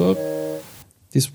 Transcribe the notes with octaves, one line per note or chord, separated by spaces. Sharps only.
D#3 C#5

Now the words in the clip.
habe, das